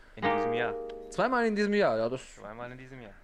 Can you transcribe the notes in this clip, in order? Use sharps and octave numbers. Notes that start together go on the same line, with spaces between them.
G#3 A#3 D#4 G4